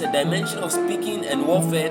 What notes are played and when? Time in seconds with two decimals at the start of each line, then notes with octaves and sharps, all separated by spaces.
0.05 G5
0.24 E3
0.43 F6
0.73 F4
1.32 C4
1.55 E3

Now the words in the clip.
a dimension of speaking and warfare